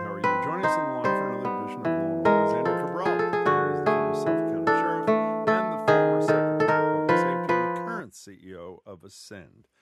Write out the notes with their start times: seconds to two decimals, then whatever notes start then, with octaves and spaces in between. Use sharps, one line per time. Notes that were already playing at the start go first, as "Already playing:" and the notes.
Already playing: F3 C5
0.24 C4 B4
0.63 D#4 C5
1.04 G3 C5
1.45 B3
1.85 E3
2.25 G#3 A#4
2.65 F3 A4
3.05 F3 G#4
3.19 A4
3.33 G#4
3.46 D3 F#4
3.86 A3 G#4
4.26 E3
4.67 D4 A4
5.07 A3
5.47 A3 A4
5.88 D#3 G#4
6.28 D#3 A4
6.60 A4
6.68 D#3 A#4
7.09 F3 B4
7.49 F3 B4